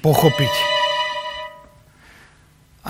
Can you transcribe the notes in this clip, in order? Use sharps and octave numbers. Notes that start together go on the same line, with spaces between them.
D5 D#5 B5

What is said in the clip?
pochopiť. A